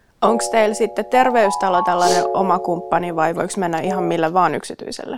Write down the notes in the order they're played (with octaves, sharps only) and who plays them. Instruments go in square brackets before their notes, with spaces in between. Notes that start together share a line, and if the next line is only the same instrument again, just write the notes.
[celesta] F#4 B4 D5 F5 G#5
F#5 A5
G#5 B5
A5 C#6
F#4 A4 C#5 F5 G#5
G#4 D5 F#5